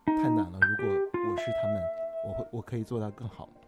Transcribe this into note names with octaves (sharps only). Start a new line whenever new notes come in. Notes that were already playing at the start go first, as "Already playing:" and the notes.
D#4
G6
G4
F4
E5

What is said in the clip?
太难了。如果我是他们，我会我可以做到更好。